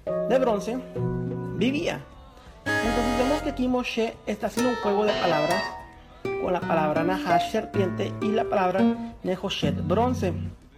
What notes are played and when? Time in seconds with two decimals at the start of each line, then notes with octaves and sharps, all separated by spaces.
0.07 F3 F#4 C#5 D#5
0.96 B2 E3 F3 F#4 B4
1.27 C#4 B4
1.59 G#3 A3 C#4
2.66 G#2 C#4 D#4 G#4 G#6
2.85 F1 F5
4.57 A4 A#4
4.83 F#3
5.08 B3 C5 E5
5.33 E5
5.50 G#4 C#5 D5 A#5
6.25 G4
6.62 F#3
6.96 D4
7.30 F5
7.74 A2
8.21 G4
8.78 A#3
9.63 F#2 D#3 F#3 A#3